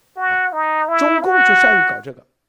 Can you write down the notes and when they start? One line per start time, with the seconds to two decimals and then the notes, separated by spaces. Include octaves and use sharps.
0.16 F#4
0.53 D#4
0.88 E4
1.23 F#4